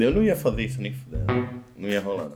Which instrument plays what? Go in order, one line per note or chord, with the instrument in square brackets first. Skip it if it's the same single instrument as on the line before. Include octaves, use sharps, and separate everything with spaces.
[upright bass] D3
C3
G2
B2